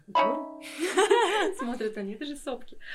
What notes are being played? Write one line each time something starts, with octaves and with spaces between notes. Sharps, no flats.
C#4 D#4 E5 B5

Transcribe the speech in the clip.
Горы? Смотрят они, это же сопки.